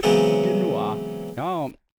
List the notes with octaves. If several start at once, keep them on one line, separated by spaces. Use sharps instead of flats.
C#3 E3 F#3 G#3 B3 C4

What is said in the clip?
宾住啊。然后